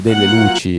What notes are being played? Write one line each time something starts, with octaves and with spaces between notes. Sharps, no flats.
F#3 A#3 F4 F#5